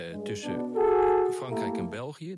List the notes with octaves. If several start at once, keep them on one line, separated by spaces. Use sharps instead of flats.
G2 G#3
B2 D4
F#4 G#4 A4
A3 A#3 E4 G4 A4 A#4